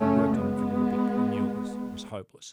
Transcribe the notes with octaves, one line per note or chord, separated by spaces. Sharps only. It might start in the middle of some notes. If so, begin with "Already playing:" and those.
Already playing: F#2 C#3 A3 C#4
G#3 B3